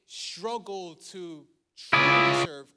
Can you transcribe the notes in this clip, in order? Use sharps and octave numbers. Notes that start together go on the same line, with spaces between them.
C#3 E4 F4 G#4 D5